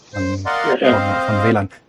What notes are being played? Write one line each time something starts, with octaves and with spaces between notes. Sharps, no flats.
C5
A#4 D5 D#5 F5 F#5 C6
C4 C5 D#5 F5